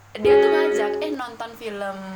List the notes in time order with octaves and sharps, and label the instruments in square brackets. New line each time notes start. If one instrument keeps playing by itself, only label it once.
[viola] C#4 F#4 [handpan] G#4